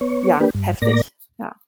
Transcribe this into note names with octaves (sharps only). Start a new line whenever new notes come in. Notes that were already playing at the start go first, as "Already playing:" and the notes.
B3 C#5
A#3 D4 G4 B4
G2
A2 A#3 D5 A#6